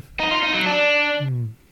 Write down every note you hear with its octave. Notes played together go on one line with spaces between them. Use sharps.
D#4
F4
D#4
F#3
D4